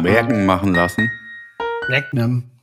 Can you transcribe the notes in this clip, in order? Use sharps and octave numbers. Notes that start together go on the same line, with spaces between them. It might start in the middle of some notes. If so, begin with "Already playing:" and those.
A#2
D5
A#6
A#6
A#4
F#6